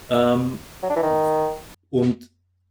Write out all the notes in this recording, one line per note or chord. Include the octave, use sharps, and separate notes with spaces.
F#3
D4
E3
D#3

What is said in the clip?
Ähm, und